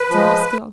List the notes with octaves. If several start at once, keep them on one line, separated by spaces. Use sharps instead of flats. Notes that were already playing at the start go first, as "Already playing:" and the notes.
Already playing: B4
F3 G#3